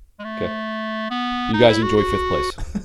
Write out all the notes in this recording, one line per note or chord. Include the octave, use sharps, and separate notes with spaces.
G#3
A3
B3
D#4
E4
F#4
F#4